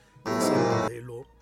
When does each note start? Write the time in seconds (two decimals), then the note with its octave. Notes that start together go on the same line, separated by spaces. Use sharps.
0.25 A2 F#3 B3 E4 G4
0.41 G#2
0.55 A#2
0.71 A2